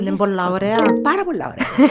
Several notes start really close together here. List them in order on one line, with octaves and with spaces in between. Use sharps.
A4 D#4 C5 A#3 A#4